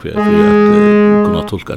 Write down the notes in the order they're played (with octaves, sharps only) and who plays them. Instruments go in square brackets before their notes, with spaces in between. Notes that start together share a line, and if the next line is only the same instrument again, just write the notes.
[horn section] G#3